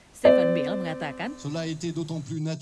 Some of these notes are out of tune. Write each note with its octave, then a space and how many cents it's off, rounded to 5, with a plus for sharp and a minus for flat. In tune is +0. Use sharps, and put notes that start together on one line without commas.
C4 -30 D5 +0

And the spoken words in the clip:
Stephen Mill, mengatakan,